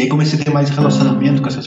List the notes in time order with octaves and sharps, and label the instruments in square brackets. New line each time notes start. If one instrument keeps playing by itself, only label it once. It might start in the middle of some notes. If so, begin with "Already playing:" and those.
[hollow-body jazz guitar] C2 C4 F#4 [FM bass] G#3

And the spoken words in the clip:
aí comecei a ter mais relacionamento com essas